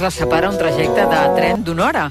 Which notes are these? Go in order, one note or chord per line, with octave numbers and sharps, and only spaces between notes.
B2 B4
E4
E4
B2 C#5
A#3 B4
C#4
F#3
A#3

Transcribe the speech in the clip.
la separa un trajecte de tren d'una hora.